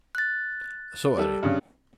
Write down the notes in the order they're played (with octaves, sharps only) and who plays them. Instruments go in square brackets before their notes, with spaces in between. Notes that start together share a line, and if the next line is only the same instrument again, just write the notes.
[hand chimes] F#6 A6
[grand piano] G3 A4
G2 C#3